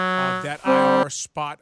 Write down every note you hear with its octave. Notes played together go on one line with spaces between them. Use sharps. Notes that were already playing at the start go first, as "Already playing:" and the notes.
Already playing: F#3
G3 C4